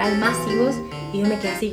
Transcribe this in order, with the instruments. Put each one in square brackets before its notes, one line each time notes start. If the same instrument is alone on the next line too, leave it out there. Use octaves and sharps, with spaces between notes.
[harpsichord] C#4 G4 A4
B1 E3 F#4 D6
D#2 G4
D3
C#4
D#4 F4 C5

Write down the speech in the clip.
almácigos, y yo me quedé así